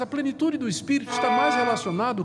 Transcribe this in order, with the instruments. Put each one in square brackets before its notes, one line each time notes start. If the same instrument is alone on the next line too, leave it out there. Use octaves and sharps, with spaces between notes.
[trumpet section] B3 [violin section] A4 D6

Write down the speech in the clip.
a plenitude do Espírito está mais relacionado